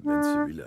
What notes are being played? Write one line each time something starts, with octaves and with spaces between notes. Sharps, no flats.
D4